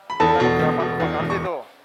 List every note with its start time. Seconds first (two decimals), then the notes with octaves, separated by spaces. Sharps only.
0.10 B5
0.20 E2 A4 A5
0.40 B2
0.59 E1
0.80 B2
1.00 E2
1.20 E1
1.30 C#6